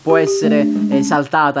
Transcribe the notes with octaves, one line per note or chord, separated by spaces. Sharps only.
G4
G4
A3
D4
G#3
C#4